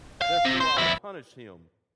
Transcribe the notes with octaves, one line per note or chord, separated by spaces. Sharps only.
F5
C3
C5
F2 E4